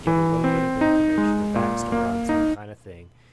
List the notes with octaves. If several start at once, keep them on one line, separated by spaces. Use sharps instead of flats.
E3
C4
D#4
G#3
A#2
A#3
D#4